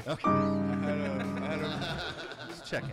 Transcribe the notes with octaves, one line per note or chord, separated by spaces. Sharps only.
G2 C#3 D#4 D6